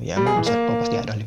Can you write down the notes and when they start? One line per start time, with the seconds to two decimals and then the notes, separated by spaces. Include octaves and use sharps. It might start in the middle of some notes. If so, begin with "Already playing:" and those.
0.17 G3
0.27 G#4
0.37 E3
0.46 A#3